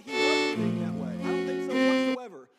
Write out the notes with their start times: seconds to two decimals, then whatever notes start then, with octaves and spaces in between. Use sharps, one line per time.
0.11 D4 F#4 A4
0.57 A#2 F3 A3
0.90 F2
1.21 C#4 F#4
1.72 C4